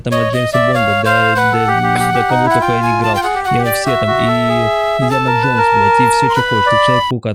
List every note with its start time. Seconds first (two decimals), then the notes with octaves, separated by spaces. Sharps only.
0.11 C#5 D#5
0.33 D#5
0.53 D5 E5
0.74 C#5 F5
1.05 C5 F5
1.36 B4 F#5
1.52 A4
1.67 G4
1.83 G4
1.99 G4
2.14 G4
2.29 D#4
2.46 E4 F#5
2.61 F4 G5
2.82 G#5
3.03 A5
3.15 G5
3.23 G#4 F#5
3.34 G4
3.44 F#4 F#5
3.58 G4
3.65 D5
3.85 F#4 E5
4.07 F#4
4.27 A4
4.49 G#4
5.01 G#4
5.11 A4 A5
5.26 A#4
5.42 B4
5.57 A#4
6.29 C6
6.35 B4 B5
6.66 D5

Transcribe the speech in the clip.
там от Джеймса Бонда до, до, до кого только я не играл. Я все там, и Индиана Джонс, блядь, и все, что хочешь. Только Человек-паука